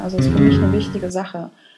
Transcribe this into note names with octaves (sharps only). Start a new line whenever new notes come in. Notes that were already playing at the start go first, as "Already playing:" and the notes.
C3
E2
C#3
F#2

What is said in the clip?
Also ist für mich eine wichtige Sache.